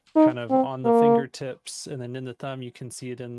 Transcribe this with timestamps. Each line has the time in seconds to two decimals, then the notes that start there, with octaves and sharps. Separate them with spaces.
0.16 D#4
0.51 C4
0.85 A#3